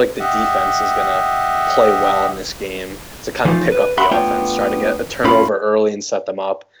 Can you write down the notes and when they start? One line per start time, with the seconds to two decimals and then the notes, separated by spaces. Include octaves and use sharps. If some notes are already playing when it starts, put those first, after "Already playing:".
0.20 G4 D#5 E5 F#5
3.45 E3 F3 A3 D#4 F4
3.72 B4
3.98 E5 F#5 B5 C6
4.11 A3 B3 D4 F4 C#5 G5
5.24 A2 C#4 F4 B5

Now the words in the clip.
like the defense is going to play well in this game to kind of pick up the offense, try to get a turnover early and set them up